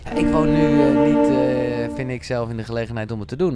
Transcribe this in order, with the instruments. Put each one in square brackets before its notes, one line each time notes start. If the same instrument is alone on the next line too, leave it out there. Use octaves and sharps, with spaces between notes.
[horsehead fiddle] A#3 D4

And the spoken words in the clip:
Ja, ik woon nu eh, niet, eh, vind ik zelf, in de gelegenheid om het te doen.